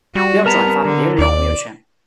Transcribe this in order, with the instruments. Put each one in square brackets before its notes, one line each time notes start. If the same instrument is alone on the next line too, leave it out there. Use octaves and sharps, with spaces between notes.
[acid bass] G3 [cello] F#4
[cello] B3 [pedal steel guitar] A#4 A5 A#5
[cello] D3
[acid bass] D#2 [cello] D5